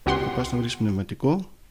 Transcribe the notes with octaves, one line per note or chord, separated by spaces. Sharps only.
C#2 B2 G4 F#5 C6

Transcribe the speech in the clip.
θα πας να βρεις πνευματικό